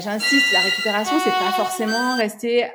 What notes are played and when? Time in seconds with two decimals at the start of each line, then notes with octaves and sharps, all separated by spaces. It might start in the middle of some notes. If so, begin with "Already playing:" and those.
0.20 F6 B6
1.05 F#4
1.88 G6